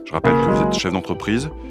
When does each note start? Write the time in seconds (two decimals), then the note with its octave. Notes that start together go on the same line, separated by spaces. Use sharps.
0.24 C#3 A#3
0.48 F#3 G#3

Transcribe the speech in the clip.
Je rappelle que vous êtes chef d'entreprise